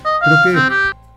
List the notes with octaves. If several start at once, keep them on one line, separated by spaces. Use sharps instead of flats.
D#5
F5
C4
G4